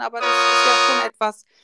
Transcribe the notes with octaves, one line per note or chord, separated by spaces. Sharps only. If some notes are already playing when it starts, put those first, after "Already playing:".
B3 F4 A#4 C#5 D#6